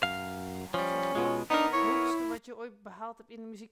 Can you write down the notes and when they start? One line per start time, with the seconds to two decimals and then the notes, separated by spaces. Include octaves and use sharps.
0.03 F#2 F5
0.74 F3 G3 C#4
1.15 B2 G#3 F4
1.50 B3 D4 D#4 A#4
1.73 E4 C#5